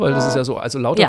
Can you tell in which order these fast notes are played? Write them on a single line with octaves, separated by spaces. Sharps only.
B4 B3 A3 D#4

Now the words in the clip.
Weil das ist ja so, also lauter Ja.